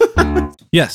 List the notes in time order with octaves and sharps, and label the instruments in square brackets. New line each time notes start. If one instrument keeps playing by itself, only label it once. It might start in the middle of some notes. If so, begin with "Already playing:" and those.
[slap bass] D2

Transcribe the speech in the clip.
Yes.